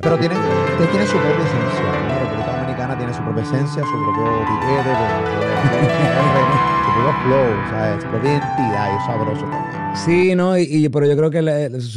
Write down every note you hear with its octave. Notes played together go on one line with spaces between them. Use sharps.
E3 G4
E3
A4
C3
C5
G2 C5
C5
G2
B4
E3 B4
A4
D3 B4
C5
F#2
C5
D3 F#4
E2 D5
E5
E2
E5
E2
F#5
D2
D2
E3
D3
D3
D3
D3 C6
D3
A5
E2
E2 B5
A5
B2
F#5
E2
E5
E3 A4
B4
E3
D5
F#2 F#5
E3 D5
D5
E5
E3
F#5
C2
C6
D2 B5
C6
D2
C6
D2
B5
C2
B2
B2
E3
E3
C3
D2 A5
G5
D2
A5
C3
B5
F#2
D3
F#2
E3 A5
G2
G2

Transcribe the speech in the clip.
Pero tienen, ustedes tienen su propia esencia, ¿no? República Dominicana tiene su propia esencia, su propio piquete, por como nosotros le decimos, PR, su propio flow, ¿sabes? Su propia identidad y es sabroso también. Sí, no, y, y- pero yo creo que